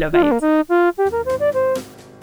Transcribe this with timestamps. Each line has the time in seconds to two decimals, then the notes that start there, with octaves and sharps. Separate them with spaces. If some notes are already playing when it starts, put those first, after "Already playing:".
0.13 F4
0.22 D4
0.31 A#3
0.41 D#4
0.69 F4
0.98 G4
1.12 A#4
1.25 C5
1.40 D5
1.54 C5